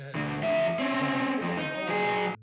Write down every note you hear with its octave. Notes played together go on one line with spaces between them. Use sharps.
D2 D3
F2 E5
C4 C#4
F2
D#4
F#3 G#4